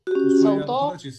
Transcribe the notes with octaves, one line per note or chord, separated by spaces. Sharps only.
C#4 F#4 G4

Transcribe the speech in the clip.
Soltou?